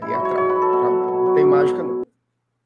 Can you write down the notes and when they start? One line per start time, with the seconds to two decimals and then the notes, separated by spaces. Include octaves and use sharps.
0.02 G#2 E4
0.14 F#4
0.20 F#3
0.25 C#5
0.37 G#2 C#5
0.49 B4
0.55 F#3
0.62 A4
0.73 B2 A4
0.91 F#3
1.08 B2
1.26 F#3
1.43 G#2
1.61 F#3